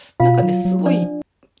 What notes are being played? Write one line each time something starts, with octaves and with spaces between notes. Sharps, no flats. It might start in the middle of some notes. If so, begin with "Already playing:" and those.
B2 F4 F5
F#3
F#3
F3 D4 D5